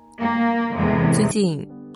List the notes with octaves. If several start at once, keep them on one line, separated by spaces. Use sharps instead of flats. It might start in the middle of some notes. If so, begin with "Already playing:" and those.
A#3
E2 A2 C3 G#3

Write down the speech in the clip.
最近，